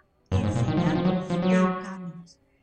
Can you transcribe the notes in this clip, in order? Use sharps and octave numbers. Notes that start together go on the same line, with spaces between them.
F#2
G#2
A#2
D#3
F3
D#3
F3
F#3
F3
F#3